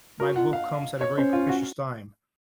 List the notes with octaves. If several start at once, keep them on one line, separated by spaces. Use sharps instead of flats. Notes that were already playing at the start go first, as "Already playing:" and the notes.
F#4 A#4
F4 F#5
F5
C#5
C#4 C5
F4
F#4